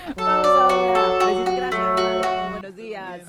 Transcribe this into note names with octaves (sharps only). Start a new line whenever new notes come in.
F#3 A4
D5
F#4
A4
F#4
F#4
F#3 A3
F#4
F#4